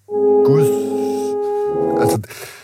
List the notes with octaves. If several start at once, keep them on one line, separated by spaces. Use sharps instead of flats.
A2 G#3 C4 G#4
G#4
D#2 C#3 E3 C4